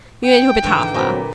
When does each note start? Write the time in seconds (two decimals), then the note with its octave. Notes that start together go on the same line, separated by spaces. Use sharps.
0.25 G5
0.63 G#2 D3 E3
0.94 A#2 F#3 B3 C4